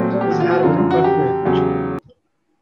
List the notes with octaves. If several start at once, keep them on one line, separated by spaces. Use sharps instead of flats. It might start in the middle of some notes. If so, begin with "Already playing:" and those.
Already playing: A#2 F#3 A3 C4
G4
F#4
F4
F#4
F#2 D3 F3 F4
F4
F#4
G4
E2 C#3 F#3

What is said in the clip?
biz her bölüm farklı bir yönetmen çekiyoruz zaten.